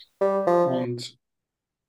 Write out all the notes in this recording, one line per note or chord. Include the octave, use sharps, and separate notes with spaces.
G3
F3